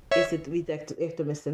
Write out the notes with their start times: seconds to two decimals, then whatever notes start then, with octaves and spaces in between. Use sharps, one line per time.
0.11 C#5 E5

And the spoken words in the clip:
jestli víte, jak to, jak to myslím.